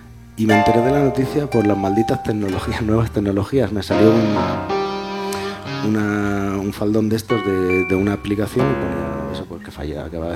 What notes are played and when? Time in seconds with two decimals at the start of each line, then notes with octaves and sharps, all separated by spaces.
0.49 G#3 C4 D5 F5 A5
1.52 G5
2.48 A2 G3
3.91 A#2 C#3 D#4 F4 C5
4.36 F#2
4.70 G3 G4
5.67 C#3
7.30 F#4
7.70 D7
8.59 C#2